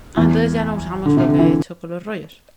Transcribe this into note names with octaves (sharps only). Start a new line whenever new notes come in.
E2 E3
D3
C3
D3
E3